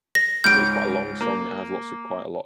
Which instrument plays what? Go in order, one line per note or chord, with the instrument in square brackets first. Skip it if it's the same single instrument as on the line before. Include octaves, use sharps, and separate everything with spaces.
[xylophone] A#6
[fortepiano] C#2 G#2 F6 [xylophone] G6 D7
[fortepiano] A#3